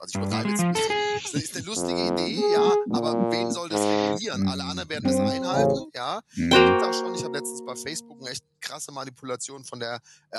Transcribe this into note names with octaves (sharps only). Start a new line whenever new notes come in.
G2
A2
G#3
F3
A4
G#4
F2
G#4
A#2
G#2
C4
A1 C#3
A#3 F#4 C5 G5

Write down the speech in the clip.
Also ich übertreibe jetzt ein bisschen. Das ist eine lustige Idee, ja, aber wen soll das regulieren? Alle anderen werden das mhm. einhalten, ja. Mhm. Gibt auch schon, ich habe letztens bei Facebook eine echt krasse Manipulation von der äh,